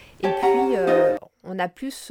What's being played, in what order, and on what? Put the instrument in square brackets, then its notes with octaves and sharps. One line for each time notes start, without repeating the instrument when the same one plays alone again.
[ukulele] G4 C#5 A5
[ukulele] C#4 F#5 A#5 [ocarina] G4
[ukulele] D#4 F4 D#5 [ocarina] C5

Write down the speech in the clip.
Et puis, euh, on a plus